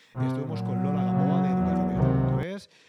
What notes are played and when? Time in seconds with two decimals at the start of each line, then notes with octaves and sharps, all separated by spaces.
0.17 C3
0.51 A#2 F#3
1.10 C#3
1.58 E2
1.94 C#2 C3 D#3